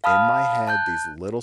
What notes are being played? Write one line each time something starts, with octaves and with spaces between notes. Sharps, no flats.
F5 A5 B5 D#6 F6
A5 F#6 G6